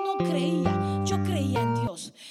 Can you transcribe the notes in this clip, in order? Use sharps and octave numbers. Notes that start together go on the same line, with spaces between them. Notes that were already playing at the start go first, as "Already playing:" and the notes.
Already playing: G4
F3
G2 G4
G2
A#2 A#4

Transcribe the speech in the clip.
no creía, yo creía en Dios,